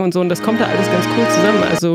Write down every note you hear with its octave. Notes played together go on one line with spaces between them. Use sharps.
A#2 G#3 D#4 D#5
D#5
C#3 F3 A#3 C#4 D#5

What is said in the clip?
und so. Und das kommt da alles ganz cool zusammen. Also